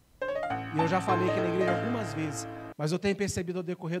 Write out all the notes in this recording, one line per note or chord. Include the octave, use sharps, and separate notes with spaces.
C5
C#5
D#5
F5
A1 F#5
A1 A5
A2 C6
D#5
A2
D#5
A1 F5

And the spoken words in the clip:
E eu já falei aqui na igreja algumas vezes, mas eu tenho percebido ao decorrer